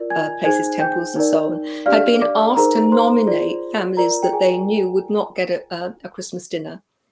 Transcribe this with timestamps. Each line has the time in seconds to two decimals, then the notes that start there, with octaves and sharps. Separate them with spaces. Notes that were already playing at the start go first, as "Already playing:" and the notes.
Already playing: F4 A#4 D5
0.10 G#5 G#6
0.44 D#4 G#4 C5 G#5 G#6
0.80 G5 G6
1.16 D#4 A#4 D5
1.86 D4 G4 D5 F5 F6
2.21 D5 D6
2.56 D#4 G#4 A#4 C5 A#5
2.92 C5 C6
3.27 F4 G#4 D5
3.97 F4 A#4 D5 A#5
4.23 G5
4.33 G#4 G#5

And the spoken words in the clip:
uh, places, temples, and so on, had been asked to nominate families that they knew would not get a, a, a Christmas dinner,